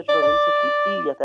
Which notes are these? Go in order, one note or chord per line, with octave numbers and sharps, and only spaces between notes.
D5
D5